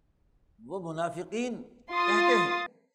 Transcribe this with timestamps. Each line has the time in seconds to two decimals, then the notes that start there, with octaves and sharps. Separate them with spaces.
1.91 F4 C6 D#6 A6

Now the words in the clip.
وہ منافقین کہتے ہیں